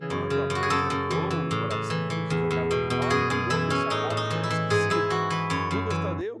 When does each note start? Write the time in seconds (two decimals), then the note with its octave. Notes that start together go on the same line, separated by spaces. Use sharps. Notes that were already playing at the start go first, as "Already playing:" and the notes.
Already playing: C#3 E3 G#4
0.10 F#2
0.30 C#3
0.50 F#2
0.55 F#4
0.63 G#4
0.70 F#2 A4
0.90 F#2
1.11 E3
1.31 E3
1.51 A2
1.70 A2
1.90 E3
2.10 E3
2.30 E2
2.51 E2
2.71 B2
2.90 B2
3.02 F#4
3.10 F#2 G#4
3.30 F#2 G#4
3.50 E3 E4
3.70 E3 C#4
3.90 A2 D#4
4.10 A2
4.17 D#4
4.30 E3
4.43 E4
4.50 E3
4.70 G#2 G#4
4.90 G#2 E4
5.10 E3 F#4
5.30 E3 B4
5.50 F#2 C#5
5.71 F#2
5.90 E3